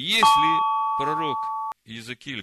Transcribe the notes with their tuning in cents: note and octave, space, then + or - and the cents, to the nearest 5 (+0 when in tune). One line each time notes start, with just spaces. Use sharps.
A5 +0 C#6 +40